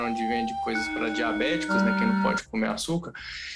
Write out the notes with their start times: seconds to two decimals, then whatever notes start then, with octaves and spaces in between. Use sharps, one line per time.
0.03 G5
0.74 D#4 F#6 C#7
1.68 G3 A#5 F6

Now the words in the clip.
onde vende coisas para diabéticos, né? Quem não pode comer açúcar.